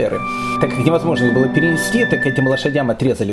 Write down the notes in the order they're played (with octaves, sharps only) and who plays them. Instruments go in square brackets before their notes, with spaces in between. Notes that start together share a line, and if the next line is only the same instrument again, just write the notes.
[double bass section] B2 G3 [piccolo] D6
[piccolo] A6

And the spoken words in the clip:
эры. Так как невозможно их было перенести, так этим лошадям отрезали